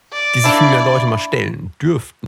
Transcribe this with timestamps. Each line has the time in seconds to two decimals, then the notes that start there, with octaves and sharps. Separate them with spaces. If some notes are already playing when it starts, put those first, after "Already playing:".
0.13 D5
0.44 A#3 D4 E4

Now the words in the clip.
die sich viel mehr Leute mal stellen dürften.